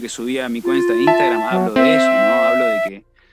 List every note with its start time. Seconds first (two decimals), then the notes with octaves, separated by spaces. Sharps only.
0.64 F4
1.07 E5 A5
1.51 F#3
1.76 C4 E5